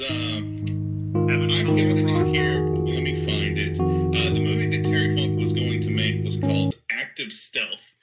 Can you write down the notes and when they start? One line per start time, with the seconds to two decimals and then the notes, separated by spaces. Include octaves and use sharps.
0.09 G#2 D#3 D#4
0.62 G#2 D#3
1.15 G#2 D#3 F4
1.68 G#2 D#3
2.15 F4
2.20 F2 D#3 F#4
2.38 F#4
2.55 G#4
2.73 F2 D#3 F4
3.26 F2 D#3
3.79 F2 D#3 F#4
4.32 G#2 D#3
4.84 G#2 D#3 F#4
5.38 G#2 D#3 F4
5.91 G#2 D#3
6.43 G#2 D#3 C#4